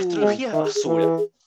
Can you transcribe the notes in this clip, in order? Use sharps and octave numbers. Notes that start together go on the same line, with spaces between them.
G#3
D#3 E5
G#4
G#4
E3
G#4
G#4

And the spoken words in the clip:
astrología es basura,